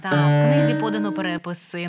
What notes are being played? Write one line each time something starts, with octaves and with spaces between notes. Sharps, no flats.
D3
D#4